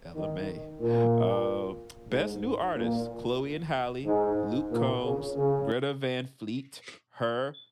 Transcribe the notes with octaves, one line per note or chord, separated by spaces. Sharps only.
D#3
A#2
G#2
A#2
G#2
A#2
C#3
C#3